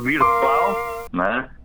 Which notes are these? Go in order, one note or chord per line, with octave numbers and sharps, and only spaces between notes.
A#4 F5 C6 D6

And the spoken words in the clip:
virtual, né?